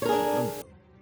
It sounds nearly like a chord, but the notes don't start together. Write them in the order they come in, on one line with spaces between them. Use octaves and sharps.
C#5 A#4 G#4 D4